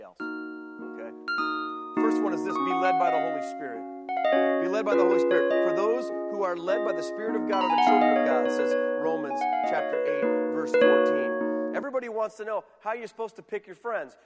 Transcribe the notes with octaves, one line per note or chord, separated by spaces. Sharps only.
A#3 D#4 F#4 F6
A#3 D#4 F#4
F6
A#3 D#4 F#4 D#6
A#3 D#4 F#4
D#6
C#4 F#4 C#6
F#5
F#5
F5
D#5
C#4 F#4 F5
C#4 F#4
F#5
F5
D#5
C#4 F#4 C#5
C#4 F4 G#4 B4
B4
C#5
C#4 F4 G#4 D#5
C#4 F4 G#4
C#4 F4 G#4 D#5
B3 D#4 G#4
B5
A#5
G#5
F#5
B3 D#4 G#4 F5
D#5
C#5
B4
B3 D#4 G#4 C#5
B4
C#5
B3 D#4 G#4
G#5
F#5
F5
A#3 D#4 F#4 D#5
C#5
B4
C#5
A#3 D#4 F#4 B4
B4
A#3 D#4 F#4 C#5
A#3 D#4 F#4